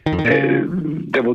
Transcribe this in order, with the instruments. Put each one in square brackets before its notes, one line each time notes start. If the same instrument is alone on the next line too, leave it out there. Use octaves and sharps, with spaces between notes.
[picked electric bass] D#3
F2
D#3
A#2
C#3